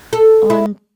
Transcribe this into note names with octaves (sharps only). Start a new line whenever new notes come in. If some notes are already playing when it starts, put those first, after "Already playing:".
A4
E4